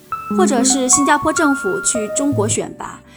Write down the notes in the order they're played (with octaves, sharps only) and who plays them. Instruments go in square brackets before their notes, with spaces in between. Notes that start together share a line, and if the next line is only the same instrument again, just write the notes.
[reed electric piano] E6
G#3
C4
F#5
C#6
F6
D#5
A2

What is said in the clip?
或者是新加坡政府去中国选拔，